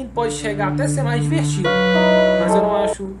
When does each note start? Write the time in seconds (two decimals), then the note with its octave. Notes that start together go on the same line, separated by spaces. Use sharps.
0.13 D3
1.65 F#3 B4 C#5 F5
1.94 D#4 E4
2.47 G#3 A4 C6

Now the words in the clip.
ele pode chegar até ser mais divertido. Mas eu não acho